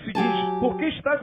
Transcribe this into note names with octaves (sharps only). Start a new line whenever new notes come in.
F#3 G4 G#5 A5